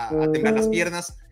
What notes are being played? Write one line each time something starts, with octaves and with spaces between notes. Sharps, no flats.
D#3
A3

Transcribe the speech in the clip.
a, temblar las piernas.